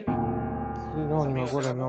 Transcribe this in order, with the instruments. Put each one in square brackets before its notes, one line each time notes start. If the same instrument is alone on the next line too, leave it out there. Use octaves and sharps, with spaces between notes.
[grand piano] D1 G#1 A#2